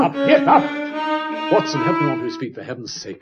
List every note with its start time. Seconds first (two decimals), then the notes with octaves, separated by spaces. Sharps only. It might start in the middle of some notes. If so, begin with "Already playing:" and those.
0.14 C#4
0.54 D4
0.93 D#4
1.33 D#4
1.74 E4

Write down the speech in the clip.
up! Get up! Watson, help me onto his feet, for heaven's sake.